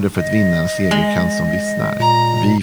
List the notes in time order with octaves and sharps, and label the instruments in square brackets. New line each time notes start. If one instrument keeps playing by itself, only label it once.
[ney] D#5
[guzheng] G#3
[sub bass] A#2 [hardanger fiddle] A#5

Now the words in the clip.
det för att vinna en segerkrans som vissnar. Vi